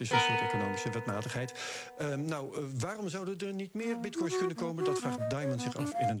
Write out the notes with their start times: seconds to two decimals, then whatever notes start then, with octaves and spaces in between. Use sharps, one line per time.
0.11 B3 A#4
3.81 A#3
4.15 E4
4.29 F#4
4.56 A#3
4.78 F#4
5.01 B3
5.19 D#5
5.40 C#5
5.57 B3
5.78 D4
5.93 F5